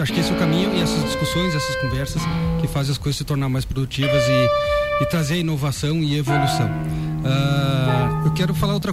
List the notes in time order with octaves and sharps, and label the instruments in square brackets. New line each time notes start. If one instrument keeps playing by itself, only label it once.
[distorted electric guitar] A3 C#4
C5
E3 C6
[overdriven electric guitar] D5
[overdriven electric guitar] D#2 [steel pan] E4 F5 F#5
[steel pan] G#4 A5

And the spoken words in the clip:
acho que esse é o caminho e essas discussões, essas conversas que fazem as coisas se tornar mais produtivas e, e trazer inovação e evolução. Uh, eu quero falar outra